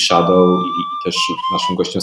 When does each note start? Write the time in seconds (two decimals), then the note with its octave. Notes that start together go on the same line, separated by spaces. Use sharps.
0.10 D6
1.15 C6
1.37 B5
1.42 C6
1.61 B5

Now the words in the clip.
Shadow i, też naszym gościem